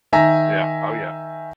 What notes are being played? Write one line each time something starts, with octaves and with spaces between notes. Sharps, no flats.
D#3 E5 G#5 A#5 A#6